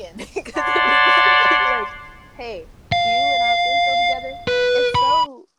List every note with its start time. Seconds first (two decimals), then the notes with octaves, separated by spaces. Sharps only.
0.56 C#5 D5 F#5 A5 C6
2.92 F5
4.48 B4
4.95 B5